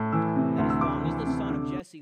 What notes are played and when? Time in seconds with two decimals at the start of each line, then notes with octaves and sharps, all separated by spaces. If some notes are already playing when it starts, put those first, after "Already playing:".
Already playing: A2
0.12 E3 E6
0.36 C3
0.58 D2
0.70 E6
0.81 D2 D6
1.04 E3
1.27 C3
1.50 D3